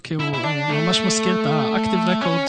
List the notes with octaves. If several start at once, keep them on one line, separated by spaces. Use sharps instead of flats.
E4
E4
D4
A3
C#4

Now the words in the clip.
כי הוא ממש מזכיר את ה-Active Record